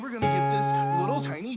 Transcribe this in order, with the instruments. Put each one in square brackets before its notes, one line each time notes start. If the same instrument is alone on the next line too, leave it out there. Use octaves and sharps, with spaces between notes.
[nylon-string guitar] C#3 [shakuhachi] G#5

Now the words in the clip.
were going to get this little tiny